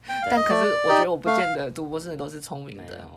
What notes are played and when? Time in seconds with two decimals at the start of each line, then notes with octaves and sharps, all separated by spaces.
0.09 G5
0.22 F5
0.37 D#5
0.49 A3 D5
0.88 D#4 G4
1.26 A3 F5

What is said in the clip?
但可是我觉得我不见得读博士的都是聪明的，